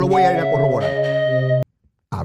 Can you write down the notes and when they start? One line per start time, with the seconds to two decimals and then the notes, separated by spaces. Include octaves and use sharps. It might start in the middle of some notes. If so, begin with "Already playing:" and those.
Already playing: C#3
0.11 F#5
0.35 E5
0.81 D#5
1.03 D#5
1.26 C3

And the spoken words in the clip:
lo voy a ir a corroborar. A